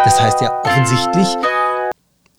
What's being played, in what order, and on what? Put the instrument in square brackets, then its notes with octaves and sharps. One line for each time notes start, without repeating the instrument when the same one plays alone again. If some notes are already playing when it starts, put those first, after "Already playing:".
Already playing: [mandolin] F#4 B4 D#5 G5
C4 F4 A4
F#4 B4 D#5 G#5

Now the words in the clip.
Das heißt ja offensichtlich,